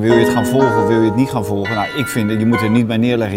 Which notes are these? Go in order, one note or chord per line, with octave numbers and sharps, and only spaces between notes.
B2 G#3 B4 D#5 A#5 A#6
B2 F#6
D#4 G#4 A#4
B5 F6 F#6 A6 B6 C#7
B4 F#5 C6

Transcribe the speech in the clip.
Wil je het gaan volgen of wil je het niet gaan volgen? Nou, ik vind dat je moet er niet bij neerleggen.